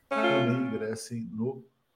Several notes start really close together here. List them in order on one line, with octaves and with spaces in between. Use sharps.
C#4 A3 F4